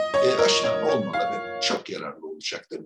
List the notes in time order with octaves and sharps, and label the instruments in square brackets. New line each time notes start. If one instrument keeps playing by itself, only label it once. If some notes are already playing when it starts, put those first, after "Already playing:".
Already playing: [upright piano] D#5
C#5
A#4
C#5
C#5
F5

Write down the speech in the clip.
e, aşılan olmaları çok yararlı olacaktır.